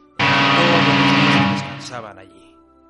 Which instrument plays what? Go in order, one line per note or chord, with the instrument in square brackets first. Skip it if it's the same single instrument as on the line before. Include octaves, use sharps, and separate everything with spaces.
[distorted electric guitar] G2 C#3